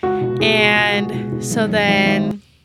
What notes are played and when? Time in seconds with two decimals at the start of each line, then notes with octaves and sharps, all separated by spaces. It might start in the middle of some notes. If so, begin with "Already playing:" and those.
0.03 C#2 F#4
0.21 B2
0.40 B2 G#4
0.58 C#2
0.76 C#2
0.95 C#2
1.14 B2
1.32 B2
1.51 G#1
1.69 F#2
1.88 G#1
2.06 G#1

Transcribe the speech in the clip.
And so then